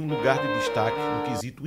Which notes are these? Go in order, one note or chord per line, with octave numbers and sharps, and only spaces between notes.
D3 A#4
C3
D3
G2 C5
A2 A#4
A#2
C3
D3